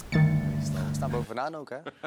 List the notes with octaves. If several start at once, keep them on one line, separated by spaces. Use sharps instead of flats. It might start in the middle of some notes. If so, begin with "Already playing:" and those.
D2 G2 D#3 A6 C#7